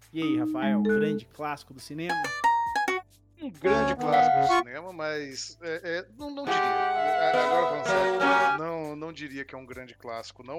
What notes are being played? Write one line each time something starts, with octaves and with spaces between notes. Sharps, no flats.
D#4
G#3
A4 F#6
G#5
D5
A#5
G#5
F#4
D2 C#4 C#5
D#3 B3
F5 F#5 B6
C#3
F4 C#6
G#3 G4 F#5
E5
B3
F#3 A#3
F#3 A#3 C#4 G4 G#5 F6